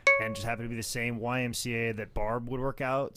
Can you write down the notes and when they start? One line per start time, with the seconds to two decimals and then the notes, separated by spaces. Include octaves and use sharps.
0.07 C#5 C#7